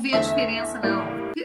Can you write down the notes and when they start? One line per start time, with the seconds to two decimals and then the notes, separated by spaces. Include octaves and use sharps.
0.13 E2 D3 A3 E5
0.83 A2 G3 A#3